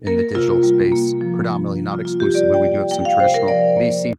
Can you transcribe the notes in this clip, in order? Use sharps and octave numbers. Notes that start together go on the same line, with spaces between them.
A#3 A#4
C3 F4
G3
A#3
F3
A#3
G3
F4
A#3 F4
G4
G3 D5
G5
A#3
A#3 G5
F5
C3 C5
A#4
F3 D5
A#3